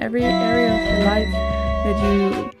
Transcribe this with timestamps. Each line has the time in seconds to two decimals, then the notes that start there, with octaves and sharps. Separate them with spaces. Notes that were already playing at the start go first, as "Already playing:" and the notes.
0.21 F#3 E4 E5 F5 B6
0.85 C#2 G#3 D#5
1.33 C#5 E5
2.01 F#4 C5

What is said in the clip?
every area of your life that you